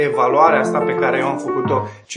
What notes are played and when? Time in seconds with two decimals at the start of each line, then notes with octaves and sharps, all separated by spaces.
0.13 A4
0.30 F4
0.47 A3
0.64 F3
0.81 A4
0.98 F3
1.15 D4
1.31 D4
1.48 F#4
1.65 G#2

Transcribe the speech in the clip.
evaluarea asta pe care eu am făcut-o, ci